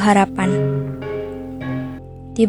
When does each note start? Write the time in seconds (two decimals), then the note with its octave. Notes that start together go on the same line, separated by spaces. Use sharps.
0.42 C#3 F#3 C#4 G#4 D#5
1.02 C4 E4 G#4 D#5
1.60 C3 C4 E4 C5 D#5